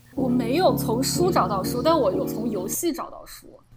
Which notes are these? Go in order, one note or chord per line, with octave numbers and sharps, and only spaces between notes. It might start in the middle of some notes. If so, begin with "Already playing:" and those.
C#2 C#3 F3 B3
C#2 C#3 F3 B3
D#2 C#3 F3 A#3
D#2 C#3 F3 A#3
D#3 A#3 C#4 F#4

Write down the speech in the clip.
我没有从书找到书，但我有从游戏找到书。